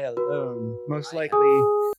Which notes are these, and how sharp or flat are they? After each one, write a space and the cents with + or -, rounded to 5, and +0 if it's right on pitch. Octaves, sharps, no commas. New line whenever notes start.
F#4 -15 B4 -30
G#4 +0 G#5 +0 D#6 +5